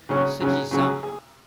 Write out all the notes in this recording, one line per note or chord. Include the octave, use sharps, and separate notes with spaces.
C#3 F#3 C#4 G#4
C#3 F#3 C#4 G#4
C#3 F#3 C#4 G#4
G#4